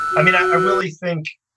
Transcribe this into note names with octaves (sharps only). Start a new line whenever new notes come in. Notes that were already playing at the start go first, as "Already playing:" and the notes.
Already playing: E6 F#6
F#4
F#4
B4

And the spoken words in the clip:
I mean, I, I really think